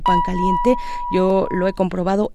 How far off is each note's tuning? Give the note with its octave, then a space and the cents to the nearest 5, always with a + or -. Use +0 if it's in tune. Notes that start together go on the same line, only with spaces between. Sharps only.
B5 -25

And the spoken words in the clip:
pan caliente. Yo lo he comprobado